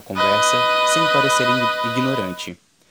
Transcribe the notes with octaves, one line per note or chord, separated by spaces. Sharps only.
B4 D#5